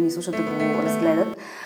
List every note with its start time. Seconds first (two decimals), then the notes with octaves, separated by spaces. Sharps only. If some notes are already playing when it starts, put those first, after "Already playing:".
Already playing: B3
0.33 A3
0.47 B3
0.60 A3
0.73 B3
0.86 A3
1.02 A3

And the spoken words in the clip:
ни слушат да го разгледат.